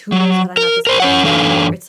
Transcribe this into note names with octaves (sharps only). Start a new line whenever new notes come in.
F#3
A#4
A#4 C5
C#4 C#5 F#5
F#2 E3 D4 A4 F5